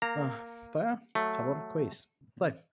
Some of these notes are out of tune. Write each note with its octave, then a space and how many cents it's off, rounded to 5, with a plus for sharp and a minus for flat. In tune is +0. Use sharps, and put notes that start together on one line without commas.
A#3 +0 A#5 -20
F#3 +0 A3 +0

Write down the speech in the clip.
آه ف yeah خبر كويس. طيب